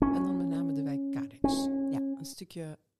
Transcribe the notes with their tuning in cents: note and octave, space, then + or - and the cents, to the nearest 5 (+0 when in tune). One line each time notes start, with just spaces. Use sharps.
C#4 -5
C#4 -25